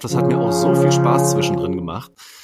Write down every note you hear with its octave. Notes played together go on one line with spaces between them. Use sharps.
C#3 F3